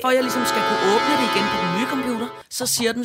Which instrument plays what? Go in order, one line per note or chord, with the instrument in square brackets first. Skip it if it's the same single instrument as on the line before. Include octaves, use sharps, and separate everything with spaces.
[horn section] A2 C3 F#3 E4 G#4 A4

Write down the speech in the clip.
for jeg ligesom skal kunne åbne det igen på den nye computer, så siger den